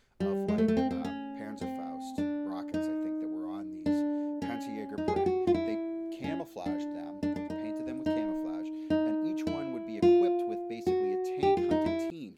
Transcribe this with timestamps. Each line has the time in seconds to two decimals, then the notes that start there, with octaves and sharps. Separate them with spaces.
0.20 G3
0.48 G#3
0.58 A3
0.68 A3
0.77 C4
0.91 C4
1.05 C#4
1.61 C4
2.18 D4
2.74 D#4
3.86 D4
4.42 C#4
4.98 D#4
5.08 G#4
5.16 G4
5.26 F#4
5.47 F4
5.54 E4
6.24 C#4
6.66 D4
7.23 D4
7.36 D4
7.50 D#4
8.06 D#4
8.90 D#4
9.47 E4
10.02 F4
10.87 F#4
11.43 G4
11.57 F4
11.71 D#4
11.86 E4